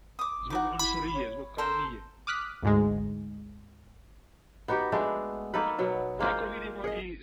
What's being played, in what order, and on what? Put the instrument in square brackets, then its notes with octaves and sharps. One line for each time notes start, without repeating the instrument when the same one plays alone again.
[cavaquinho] D6 D#6
[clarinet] D#4 [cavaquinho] F#4 A#4 D6
[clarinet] E4 [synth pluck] B5
[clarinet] C#5
[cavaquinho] A4 A#4 C5 [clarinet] C6
[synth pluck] D6 D#6 F6 F#6 B6
D2 G#2 G#3
[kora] B3 D#4 F#4 G4
G#3 A3 B3 D4
A#3 D#4 A4 B4
B2 F#3 B3
G#3 A#3 F4 C5
G#4 D#5